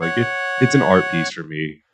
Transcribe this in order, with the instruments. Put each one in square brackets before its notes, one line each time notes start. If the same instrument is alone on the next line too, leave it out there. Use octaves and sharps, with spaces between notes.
[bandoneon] C#5 F#5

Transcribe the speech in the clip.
Like it, it's an art piece for me.